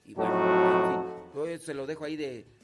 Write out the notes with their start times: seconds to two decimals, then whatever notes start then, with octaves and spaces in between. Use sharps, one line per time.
0.18 F2 A2 F#3 D#4 F#4 A4